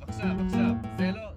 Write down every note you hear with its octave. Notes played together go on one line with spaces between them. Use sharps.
A2
F#3
F#3
A2 A#3
A2
A2
F#3